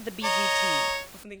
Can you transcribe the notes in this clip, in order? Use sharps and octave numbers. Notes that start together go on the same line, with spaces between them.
C#5 D#5 A#5